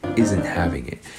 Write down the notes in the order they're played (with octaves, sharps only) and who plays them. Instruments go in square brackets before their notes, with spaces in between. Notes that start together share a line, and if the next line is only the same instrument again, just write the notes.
[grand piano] G1 G2 F3 A#3 [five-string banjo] D4 F4
[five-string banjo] C4 D#4
D4
C4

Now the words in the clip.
isn't having it.